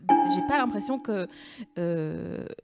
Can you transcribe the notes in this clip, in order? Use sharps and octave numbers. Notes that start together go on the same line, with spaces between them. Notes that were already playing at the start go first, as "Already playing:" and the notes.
D4 E4 G#5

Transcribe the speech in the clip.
j'ai pas l'impression que euh,